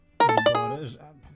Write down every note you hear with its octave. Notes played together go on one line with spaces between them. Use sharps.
A#4
A4
A5
D5
G#4